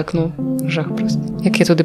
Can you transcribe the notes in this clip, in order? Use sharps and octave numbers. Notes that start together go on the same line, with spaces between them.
D3
F3 C4
D3
F3 A3
D3
F3 A3